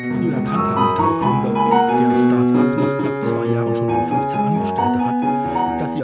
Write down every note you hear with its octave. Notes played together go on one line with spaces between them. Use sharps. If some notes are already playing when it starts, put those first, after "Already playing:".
Already playing: B2 A#6 C#7
C#2
C#2
D#6
F#2 C#6 E6
F#2 B5 D#6
E3 A#5 C#6
C#2 G#5 B5
A#3
G#5 B5
A#3
F#5 A#5
B2 G#5
B2
B2
C#3
C#3
C#3
A#2
A#2
A#2
E2 G#5
C#3 G#5
G#3 G#5
F#2 G#5
B3 F#5 A#5
B3 G#5
C#3 G#5
E2
F#5 A#5
E2